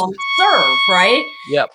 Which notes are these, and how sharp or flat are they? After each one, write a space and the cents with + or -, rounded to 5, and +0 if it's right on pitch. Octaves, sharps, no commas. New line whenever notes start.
C#6 -5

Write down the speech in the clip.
um, Serve, right? Yep.